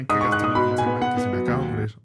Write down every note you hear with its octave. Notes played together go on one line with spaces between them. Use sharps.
G#2 D#6
C#6
G#2
F#6
D#4 D#6
B2 B5
B2
G#5
B3
B3 F#5
B3
F#3
D#2